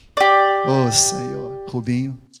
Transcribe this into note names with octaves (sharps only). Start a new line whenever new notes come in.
G4 D5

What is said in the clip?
Oh, Senhor, Rubinho,